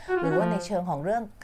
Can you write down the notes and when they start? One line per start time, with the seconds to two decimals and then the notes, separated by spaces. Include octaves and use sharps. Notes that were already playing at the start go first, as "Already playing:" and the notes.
0.09 F#4
0.16 F4
0.23 C#4
0.31 F#4
0.38 F3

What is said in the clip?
หรือว่าในเชิงของเรื่อง